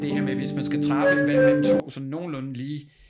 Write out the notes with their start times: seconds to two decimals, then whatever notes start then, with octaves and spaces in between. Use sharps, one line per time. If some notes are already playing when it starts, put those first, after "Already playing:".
Already playing: D3 G3
0.10 G3
0.40 D3
0.71 D3
1.01 D3 C#5
1.32 D3 C5
1.63 G3 C5